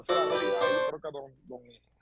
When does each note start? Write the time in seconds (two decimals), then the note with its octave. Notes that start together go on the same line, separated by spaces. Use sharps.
0.09 F#4 A4 D5 F#5
0.30 G4 B4 D5
0.61 D4 C5 C#6